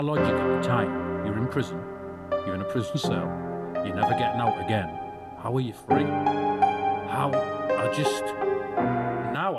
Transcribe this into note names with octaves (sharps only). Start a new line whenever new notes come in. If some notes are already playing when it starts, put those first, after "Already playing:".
F2 C3 G3 D4 C5
D5
F2 C3 F3 G#3
D#5
G#5
G5
G5
G2 D3 G#3 G5
G#5
G5
D#5
C5
G#4
G4
C2 B2 B3 F4